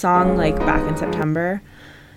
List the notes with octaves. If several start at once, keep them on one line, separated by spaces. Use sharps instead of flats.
F2 F3 G#3 C#4 F4
B3 D#4
F3 G#3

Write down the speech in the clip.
song like back in September,